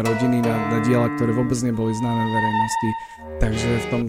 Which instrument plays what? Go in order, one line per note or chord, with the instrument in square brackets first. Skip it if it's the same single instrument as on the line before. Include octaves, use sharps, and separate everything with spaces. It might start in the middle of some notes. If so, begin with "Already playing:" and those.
[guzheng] A#3 B4 E5
[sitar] D3 [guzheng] A#3
[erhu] A#5
[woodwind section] D#2
[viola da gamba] D#3 F#3 G#4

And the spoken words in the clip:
rodiny, na, na diela, ktoré vôbec neboli známe verejnosti. Takže v tom